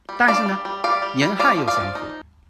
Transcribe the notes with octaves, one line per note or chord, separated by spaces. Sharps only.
G3
D4 D5 F5
G3
G3
G3 D5 F5
G3
G3
F3 D5 F5
F3
D5 F5
F3
D#4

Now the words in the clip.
但是呢，寅亥又相合，